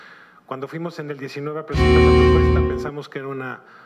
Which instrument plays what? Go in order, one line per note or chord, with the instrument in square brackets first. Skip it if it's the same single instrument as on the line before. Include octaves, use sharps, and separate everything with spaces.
[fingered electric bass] A#1 D#2 [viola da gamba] A#3 C4 F#4